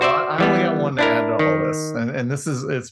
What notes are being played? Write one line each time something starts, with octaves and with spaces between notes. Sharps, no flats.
F#4 C5 D5 E5
E3 G3 B3
D4 E4 A#4
D#3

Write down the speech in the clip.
Well, I only got one to add to all this, and and this is it's